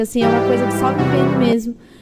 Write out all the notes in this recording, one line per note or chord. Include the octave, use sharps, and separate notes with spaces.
G#2 E3 G3 G4
E2 C3 E3 G3 F#4